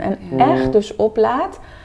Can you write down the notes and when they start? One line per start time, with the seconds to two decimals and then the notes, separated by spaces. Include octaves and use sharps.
0.32 C3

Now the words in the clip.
En echt dus oplaat